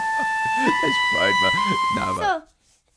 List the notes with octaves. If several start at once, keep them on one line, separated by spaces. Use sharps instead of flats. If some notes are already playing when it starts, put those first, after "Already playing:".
Already playing: A5
B5
C6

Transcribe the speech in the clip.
das gefällt mir. Na, So, aber,